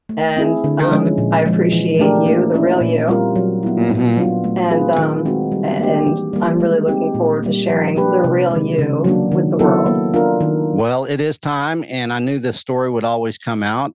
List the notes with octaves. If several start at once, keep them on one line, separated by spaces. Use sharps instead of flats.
A3
C4 E4 G#4
D3
F3 G#3 C#4
A#2
F3 G#3
E3
A3 D4 G4 A#4
A#3
C#4 E4
A#2
G3 C4 F4 A#4
F#3
B3 E4
A#2
F#3 B3 D4 F4
A3
C4 F4 G#4 B4
D#3
G#3 C4 D#4 F#4
G3
A#3 D4 G4
E3
G3 A#3
G#3
C4 D#4 G4
A#2
G3 A#3
F3
A#3 D4 G4 B4
C3
D#3 G#3
C#3
F#3 A#3 D4
D#3
F#3 B3 E4 A4
A#3
D4 F4 A#4
D#3